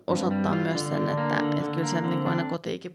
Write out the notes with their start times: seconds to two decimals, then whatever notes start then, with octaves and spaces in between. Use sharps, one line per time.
0.09 G2 C4
0.31 G3
0.53 F4
0.74 D3 D4
0.96 D3
1.18 A#3
1.39 D3
1.61 D3
1.83 A#3
2.04 D3 C4
2.26 D4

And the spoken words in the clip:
osoittaa myös sen, että, että kyllä sieltä niinku aina kotiikin